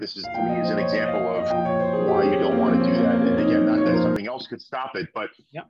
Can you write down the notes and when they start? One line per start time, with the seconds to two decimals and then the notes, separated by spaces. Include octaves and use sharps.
0.24 F5
0.34 A#2 F3 G5
0.49 D#5
0.64 C5
0.78 C#5
0.93 D#5
1.07 F5
1.35 D#5
1.50 A#2 F3 G5
1.65 C#5
1.79 C5
1.93 G#4
2.08 G4
2.22 C#4
2.37 C4
2.51 A#3
2.66 A#2 F3 C4
2.80 C#4
2.95 A#3
3.10 A#3
3.24 C#4
3.38 D#4
3.77 C#5
3.82 A#2 F3 C5
3.93 A#4